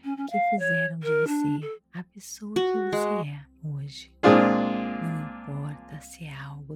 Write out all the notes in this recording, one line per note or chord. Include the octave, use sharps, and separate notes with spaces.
C#4
C#4
F5
C#5
A#4
D4
A4
F#4
G#3
A#2 G#3 C4 D4 F4 G#4